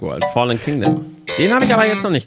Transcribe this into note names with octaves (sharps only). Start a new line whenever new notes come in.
D5 F#5 B5
D#3 F3
A4 C5
C#2 D#3 G#3
G3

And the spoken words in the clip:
World, Fallen Kingdom. Den habe ich aber jetzt noch nicht